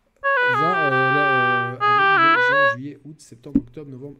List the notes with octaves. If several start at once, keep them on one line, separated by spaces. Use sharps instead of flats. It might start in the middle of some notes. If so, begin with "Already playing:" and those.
C#5
B4
G#4
G4
G4
G#4
G4
E4
B4
C#5